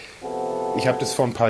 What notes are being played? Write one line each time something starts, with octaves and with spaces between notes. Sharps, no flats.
C3 F3 B3 F#4 A4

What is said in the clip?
Ich habe das vor ein paar